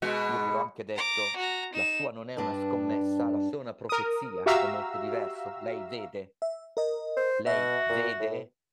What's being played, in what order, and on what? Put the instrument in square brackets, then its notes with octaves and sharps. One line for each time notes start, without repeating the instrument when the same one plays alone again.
[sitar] B2 G#3 F#4
[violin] A#5 D6
F#4 A#5
D#4 E7
[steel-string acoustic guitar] G2 D4 B4 A5
[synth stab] A#4 D#6
F#4 G4 E5 F5 A#5 E6
[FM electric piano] E5
A#4 D#5
[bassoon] C5
[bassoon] B2 [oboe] F#4 [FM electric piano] E5
[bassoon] A#2
A2